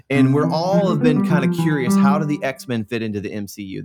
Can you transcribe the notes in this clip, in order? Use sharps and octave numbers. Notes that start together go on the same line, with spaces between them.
C3
E3
F3
A3
B3
G3
F3
E3
G3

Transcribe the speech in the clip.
And we're all have been kind of curious how do the X Men fit into the MCU?